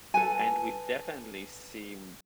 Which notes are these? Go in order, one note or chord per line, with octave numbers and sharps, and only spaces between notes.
A4 B4 G#5